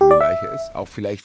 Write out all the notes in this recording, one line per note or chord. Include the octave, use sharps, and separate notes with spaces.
G4
D5
E5